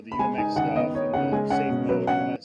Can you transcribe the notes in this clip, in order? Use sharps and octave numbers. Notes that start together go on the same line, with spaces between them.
B5
G#3 G#5
D#4 G#5
D#3 F#5
B3 D#5
D#4 C#5
C#3 F#5
G#3 G#5
C#4 F#5
B2
F#3 B4
C#4 F#5